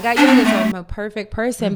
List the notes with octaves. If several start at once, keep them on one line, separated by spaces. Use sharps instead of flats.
D4
C4
B3
A3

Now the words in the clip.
got yoga, so I'm a perfect person, mm-hmm.